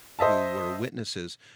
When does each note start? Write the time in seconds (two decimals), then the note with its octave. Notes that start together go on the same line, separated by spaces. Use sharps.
0.19 C5 D#5 E5 A5